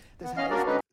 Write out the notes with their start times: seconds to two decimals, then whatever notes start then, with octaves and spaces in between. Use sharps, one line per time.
0.24 B3
0.37 C#4 D#5 F5 F6
0.50 A#3 C#4 D4 F#4 A#4 D5
0.66 D3 G#3 C#4 D#4 B4